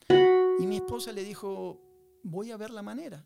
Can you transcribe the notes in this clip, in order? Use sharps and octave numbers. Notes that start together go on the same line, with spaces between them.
F#4 F#5 B5